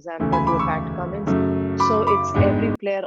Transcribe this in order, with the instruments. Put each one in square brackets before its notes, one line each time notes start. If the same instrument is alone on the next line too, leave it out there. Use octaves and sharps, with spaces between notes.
[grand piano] E1 D2 C#3 E3 A3
G#5 B5
B5 D6
C#6 E6
F#2 C#3 F#3 A3
B5 D6
B5 D6
G#1 G#2 G#3 B3 D4